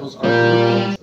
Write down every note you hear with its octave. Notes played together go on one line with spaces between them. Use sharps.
A#2 G3